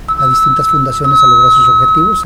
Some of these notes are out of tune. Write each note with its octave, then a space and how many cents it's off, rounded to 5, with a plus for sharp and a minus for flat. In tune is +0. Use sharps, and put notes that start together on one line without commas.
E6 -15
E6 -45